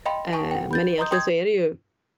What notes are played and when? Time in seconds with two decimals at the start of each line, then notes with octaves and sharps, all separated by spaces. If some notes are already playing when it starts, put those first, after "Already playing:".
0.06 D#5 F5 G5 B5 C6
0.33 G#5 A5 C#6 D#6
0.51 F#5 G5
0.71 B5 G6 A6
0.98 D#5 A#5 C6 D#6 G6
1.11 G5 C6 D#6 G6 G#6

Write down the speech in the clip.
Eh, men egentligen så är det ju